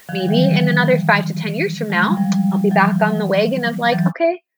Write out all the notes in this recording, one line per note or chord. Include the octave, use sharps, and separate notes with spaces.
D#3 F3
G3
E3 F#3
F#3 G#3
F3 G3
F3 G3
E3 F#3
E3 F#3